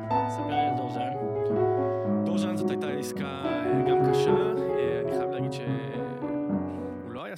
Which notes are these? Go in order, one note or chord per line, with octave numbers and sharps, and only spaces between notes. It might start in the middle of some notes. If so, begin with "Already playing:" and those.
Already playing: A2
B3 A5
D4
F#5
B2
C#4 F#5
G#4
A2
G#4
A2
F#4
C#4
G#2
G#2
F#3
B3
F#2
D4 E4
F#4
C#3
F#4
C#3
G#4
F#3 A4
C#4
G#4
E2
E4
C#4 F#4
C#3
C#3
B3
D4
F#2
B3